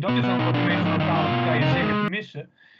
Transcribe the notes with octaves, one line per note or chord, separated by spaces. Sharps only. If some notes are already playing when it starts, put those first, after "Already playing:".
B2 B3
B3
B2 D#4
D4
G#2 F3 D4
D#4
G2 D#3 D#4
F4
B2
F2 D#3 D#4
C4
G#3